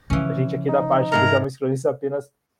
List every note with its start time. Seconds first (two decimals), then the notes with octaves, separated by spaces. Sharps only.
0.10 C#3 E3 F3 C#4
0.69 D#4
1.12 G#2 G#3 A3 A#4 A#5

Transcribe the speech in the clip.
A gente aqui da parte do Jovens Cronistas apenas